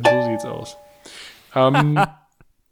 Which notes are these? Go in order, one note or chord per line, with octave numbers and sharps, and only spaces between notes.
D5 G#5 A5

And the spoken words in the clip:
So sieht's aus. Ähm,